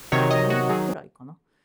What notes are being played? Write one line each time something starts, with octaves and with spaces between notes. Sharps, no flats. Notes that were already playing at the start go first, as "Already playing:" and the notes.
C3 D#3 F#3 C#5
D#5
F#4
D#3 F#3 G#4